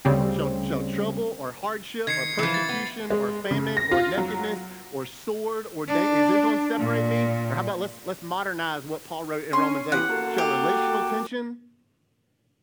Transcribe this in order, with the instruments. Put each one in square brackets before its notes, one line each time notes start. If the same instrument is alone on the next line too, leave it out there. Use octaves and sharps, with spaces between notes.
[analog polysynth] D2 C#3 G3 C4
[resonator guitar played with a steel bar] D#3 [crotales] G#6 C7 C#7
[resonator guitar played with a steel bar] E3 F3
[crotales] A6
[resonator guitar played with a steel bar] B3
[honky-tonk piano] G#3
C#3
A#6
F4
F#3
[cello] D4
A#2
[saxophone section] C#4 [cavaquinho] C6
[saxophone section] E3 B3 G4 [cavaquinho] F#5
[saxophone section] A#3 F#4 A4
[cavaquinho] G4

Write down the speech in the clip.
Shall, shall trouble or hardship or persecution or famine or nakedness or sword or da- is it going to separate me? Or how about let's, let's modernize what Paul wrote in Romans 8? Shall relational tension